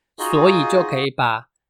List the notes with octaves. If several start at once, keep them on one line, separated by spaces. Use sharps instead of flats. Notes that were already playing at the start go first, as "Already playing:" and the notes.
D#4 F4 F#4 G#4 D#5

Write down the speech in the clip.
所以就可以把